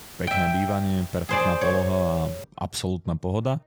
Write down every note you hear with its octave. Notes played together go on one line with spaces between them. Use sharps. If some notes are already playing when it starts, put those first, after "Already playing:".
E5 G5
G#4 C5 D5
C#5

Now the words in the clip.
pekné bývanie, perfektná poloha a absolútna pohoda.